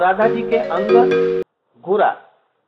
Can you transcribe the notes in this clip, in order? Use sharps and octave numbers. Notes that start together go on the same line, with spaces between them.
D#3 G#3 C4 F#4 A#4
D#5
C#5
C5
F3 A#3 C#4 F#4 A#4
F#4 A#4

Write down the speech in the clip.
राधा जी के अंग गोरा